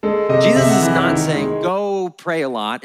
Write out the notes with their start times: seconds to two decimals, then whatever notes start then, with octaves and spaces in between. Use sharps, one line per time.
0.03 G#3 A4
0.29 C3 D#5
0.56 C3 E5
0.69 F#5
0.82 E3
0.96 C#5
1.10 D#3
1.36 G#3